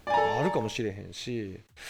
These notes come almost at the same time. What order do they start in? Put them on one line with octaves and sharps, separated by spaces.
D5 G#5 A#5 A4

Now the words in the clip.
があるかもしれへんし